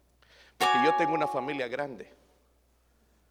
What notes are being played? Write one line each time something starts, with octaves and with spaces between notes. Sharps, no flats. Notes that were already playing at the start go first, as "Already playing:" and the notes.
F#4 C#5 G#5 D6